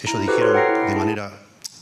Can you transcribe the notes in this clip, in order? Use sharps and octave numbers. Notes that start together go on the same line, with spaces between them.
E4 A#5
F#4 G4 A4 B4 C5
A4 C#5 C6 F6
F#5 G5 A#5 A#6 C7
E4
G#4 A5